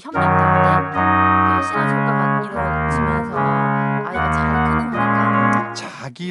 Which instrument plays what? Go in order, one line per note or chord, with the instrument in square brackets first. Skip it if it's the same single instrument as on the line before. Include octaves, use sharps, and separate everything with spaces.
[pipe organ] F#2 D#3 F#3 A#4
C#5
F#2 F#3 D#4 D#5
C#3 G#3 C#4
D#2 D#3 A#3
C#3 G#3 C#4
D#2 D#3 A#3 F#5
F#5
A#2 G#3 C#4 D#5
C#5